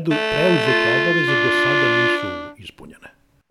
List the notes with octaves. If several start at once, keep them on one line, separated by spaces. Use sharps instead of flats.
A3
F4
D4